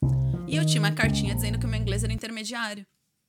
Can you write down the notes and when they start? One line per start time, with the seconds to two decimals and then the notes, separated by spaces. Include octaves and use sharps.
0.02 C2
0.33 F3
0.52 D#3
1.03 C#2
1.25 A#1